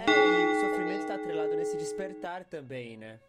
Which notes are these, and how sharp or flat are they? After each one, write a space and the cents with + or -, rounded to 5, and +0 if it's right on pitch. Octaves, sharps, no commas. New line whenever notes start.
D#4 +0 G#4 +35 G5 +0